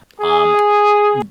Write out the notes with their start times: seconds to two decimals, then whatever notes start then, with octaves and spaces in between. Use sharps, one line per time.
0.21 G#4